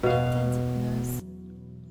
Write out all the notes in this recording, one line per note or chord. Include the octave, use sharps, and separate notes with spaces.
B2 F5